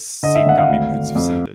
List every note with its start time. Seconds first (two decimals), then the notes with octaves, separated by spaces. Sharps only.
0.23 D3 D#5
0.35 E5
0.46 G#1 F#5
0.58 F5
0.69 D2
0.92 D2
1.15 F2